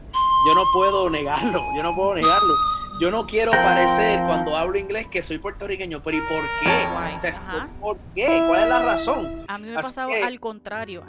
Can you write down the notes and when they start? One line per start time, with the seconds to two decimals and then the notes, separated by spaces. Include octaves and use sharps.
0.14 C6
1.37 G#5
2.23 D#6
3.53 F3 C4 A#4 G5
6.14 A#4
6.66 F2 D#3 C#5 A5
8.28 E4 E5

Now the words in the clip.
yo no puedo negarlo, yo no puedo negarlo. Yo no quiero parecer cuando hablo inglés que soy puertorriqueño, pero ¿y por qué? ¿Por qué? ¿Cuál es la razón? A mí me pasaba al contrario.